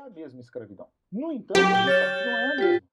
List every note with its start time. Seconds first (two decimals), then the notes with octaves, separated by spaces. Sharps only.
1.55 F#3 G4
1.75 G6 G7
1.87 C#5 F6 A6 E7
2.58 F4 G4 G6 B6